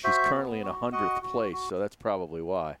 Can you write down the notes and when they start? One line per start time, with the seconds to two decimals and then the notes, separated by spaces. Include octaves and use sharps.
0.04 F#4 C5 E5
0.33 B3
0.63 F#4
0.92 F#4 D#5 F#5
1.22 F#4
1.52 F#4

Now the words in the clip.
he's currently in a hundredth place, so that's probably why.